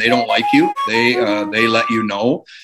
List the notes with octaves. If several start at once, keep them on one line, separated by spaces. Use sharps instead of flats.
F5
F5
G#5
G#5
C#6
A#5
F#4
D#4
D6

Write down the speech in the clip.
they don't like you, they uh, they let you know,